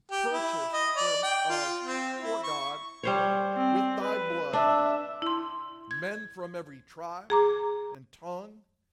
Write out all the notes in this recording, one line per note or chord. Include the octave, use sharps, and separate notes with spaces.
G4
E4
D#5
D5
G5
F4
C4
E4
C#6
G3 C5 C#5
C4
B4
D4 E5
E4 C6
G#6
G#4 A#5 D6